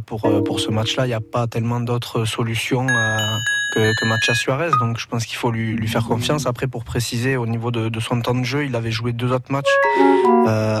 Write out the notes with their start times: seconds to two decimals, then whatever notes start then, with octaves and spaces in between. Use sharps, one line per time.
0.25 D4 E4 A#4
2.88 G#6
3.19 F#7
3.47 G#6
3.84 A6
4.22 D#7
4.73 D#6
5.73 E1 C2 A2 A#3
6.06 D#1 E2 B2
9.65 C#5
9.83 G#4 A#5 B6
9.96 C#4 F#4 G4
10.24 A#3 F#4 F#5 B5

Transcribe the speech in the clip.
pour, pour ce match-là, il n'y a pas tellement d'autres solutions que, que Mathias Suarez, donc je pense qu'il faut lui, lui faire confiance. Après, pour préciser, au niveau de, de son temps de jeu, il avait joué deux autres matchs euh,